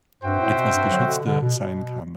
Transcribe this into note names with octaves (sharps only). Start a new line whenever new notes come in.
G2 C4 F#4 C5 E5 G5
A2
B2
G2
D3 F#3
B2 D3
B2 D3
B2
B2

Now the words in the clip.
etwas geschützter sein kann.